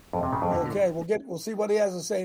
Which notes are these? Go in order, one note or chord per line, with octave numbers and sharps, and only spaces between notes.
F2
C3
C#3
F2
D3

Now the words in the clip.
Okay, we'll get we'll see what he has to say.